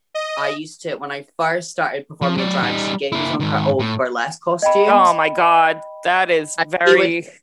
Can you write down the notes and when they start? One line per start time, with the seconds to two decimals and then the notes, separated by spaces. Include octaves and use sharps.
0.14 D#5
2.22 F3
2.37 F#3 D5
2.63 G3 D#4
3.12 A#3 E4
3.40 G#2 D#3
3.79 A2
4.62 D#5 G5 B5